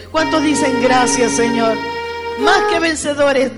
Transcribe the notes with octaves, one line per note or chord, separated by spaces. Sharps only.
C#3 A#4
G#4